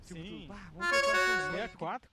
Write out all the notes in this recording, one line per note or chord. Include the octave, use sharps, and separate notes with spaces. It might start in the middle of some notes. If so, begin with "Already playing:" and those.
F4
C#5
C#5
F#4